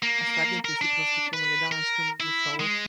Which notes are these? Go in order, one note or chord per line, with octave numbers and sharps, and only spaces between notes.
A#3
A#4
D4
B4
A#4
E4
G#3